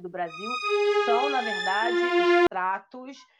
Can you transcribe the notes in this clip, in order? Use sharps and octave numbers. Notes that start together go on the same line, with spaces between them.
D#6
G#4
G#5
A6
F4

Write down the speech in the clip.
do Brasil são, na verdade, extratos